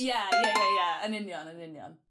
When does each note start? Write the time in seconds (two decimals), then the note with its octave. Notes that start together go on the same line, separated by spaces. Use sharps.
0.32 F5
0.44 A5
0.55 C6